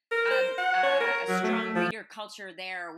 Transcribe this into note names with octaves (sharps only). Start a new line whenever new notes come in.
A#4
C5
F#5
C#5
A#4
F#3
A3
F3